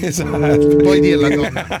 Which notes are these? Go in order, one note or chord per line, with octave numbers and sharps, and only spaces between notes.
D2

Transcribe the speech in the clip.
Esatto. Puoi dirla, donna.